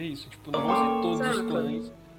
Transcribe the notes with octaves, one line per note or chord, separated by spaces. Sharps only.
A#3 C#4 D5
A#3 A4 C#5 G5 C6 D6